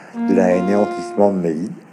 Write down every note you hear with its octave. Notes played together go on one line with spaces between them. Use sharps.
A#3
F4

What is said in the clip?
de l'anéantissement de ma vie.